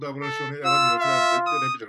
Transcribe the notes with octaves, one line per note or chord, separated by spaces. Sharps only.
A4
F4 E6
E5
D#6